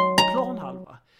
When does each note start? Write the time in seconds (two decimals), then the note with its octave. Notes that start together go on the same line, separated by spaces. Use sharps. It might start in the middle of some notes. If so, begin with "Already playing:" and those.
Already playing: F#3 C6
0.18 A#5